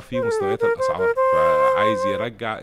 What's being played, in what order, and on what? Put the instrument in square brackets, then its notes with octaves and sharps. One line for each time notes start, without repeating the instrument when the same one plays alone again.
[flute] C5
A#4
A4
G4
A#4
C5
A#4
C5